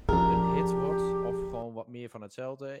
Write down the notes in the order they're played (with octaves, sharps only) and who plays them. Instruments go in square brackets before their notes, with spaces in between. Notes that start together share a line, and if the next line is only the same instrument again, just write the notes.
[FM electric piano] F3 G#4 [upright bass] C#4 [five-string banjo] D4 A#4 [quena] G4